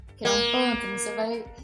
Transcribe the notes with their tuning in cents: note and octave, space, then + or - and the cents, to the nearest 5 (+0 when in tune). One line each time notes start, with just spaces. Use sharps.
A#3 +25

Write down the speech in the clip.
criar um pântano, você vai